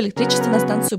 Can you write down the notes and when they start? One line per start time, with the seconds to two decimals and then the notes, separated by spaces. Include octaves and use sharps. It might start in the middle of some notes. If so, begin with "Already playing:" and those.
0.16 C#3 F#3 B3 A#4
0.29 B4
0.41 A#4
0.53 B4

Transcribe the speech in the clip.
электричество на станцию